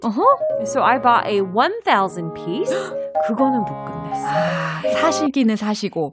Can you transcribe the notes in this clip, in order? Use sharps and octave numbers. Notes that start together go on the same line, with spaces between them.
G5
F5
D#5
C2 A#2 G#3 C#5
D#3 A#3 D#4 G#4
C5
C#5
D#5 G5
C#2 C#3 G#3 F5 G#5
G5
G#5
D#5 G5
C#5 F5
G#2 G3 A#3 C#4 G4 C5 D#5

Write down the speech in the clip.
Uh-huh. So I bought a 1000 piece. 그거는 못 끝냈어. 아, 사시기는 사시고.